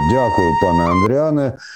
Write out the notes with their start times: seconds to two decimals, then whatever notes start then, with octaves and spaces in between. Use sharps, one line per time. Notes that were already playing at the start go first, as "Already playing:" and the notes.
Already playing: A#5
0.87 D6
0.91 C6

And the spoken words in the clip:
Дякую, пане Андріане.